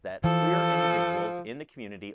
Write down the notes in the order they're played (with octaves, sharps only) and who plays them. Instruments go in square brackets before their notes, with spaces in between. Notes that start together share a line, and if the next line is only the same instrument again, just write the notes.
[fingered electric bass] E3 [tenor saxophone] F3 [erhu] A4